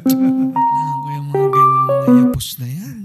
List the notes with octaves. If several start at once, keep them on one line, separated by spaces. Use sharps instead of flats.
C4
A#5
G4
D6
C#5
B3